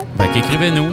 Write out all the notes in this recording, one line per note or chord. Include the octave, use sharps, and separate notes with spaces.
C#3 B3 C4 F#4 A#4 G#5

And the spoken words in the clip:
Ouais. Fait qu'écrivez-nous.